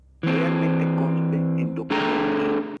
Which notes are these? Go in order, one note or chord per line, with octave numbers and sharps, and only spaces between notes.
E3 C4
A3 D4 G#4 A4 G5 A#5